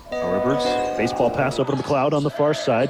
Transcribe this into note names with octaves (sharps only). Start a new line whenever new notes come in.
B3 D#5
D4 F#4 C5
A#2